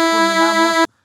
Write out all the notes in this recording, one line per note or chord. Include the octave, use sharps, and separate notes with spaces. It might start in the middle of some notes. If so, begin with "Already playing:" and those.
Already playing: E4